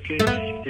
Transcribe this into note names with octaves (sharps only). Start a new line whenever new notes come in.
A3
B3